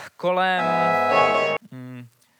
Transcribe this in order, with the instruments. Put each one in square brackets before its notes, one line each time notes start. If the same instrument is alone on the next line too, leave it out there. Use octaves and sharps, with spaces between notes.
[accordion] G#2 B3 G#5 [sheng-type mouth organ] E5
[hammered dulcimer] D#3 G#3 [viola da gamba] C#5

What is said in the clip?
kolem hmm,